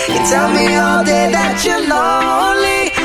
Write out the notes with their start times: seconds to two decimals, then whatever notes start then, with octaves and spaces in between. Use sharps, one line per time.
0.08 G3 F4 D5 F5 G5 A5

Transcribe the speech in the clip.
You tell me all day that you're lonely.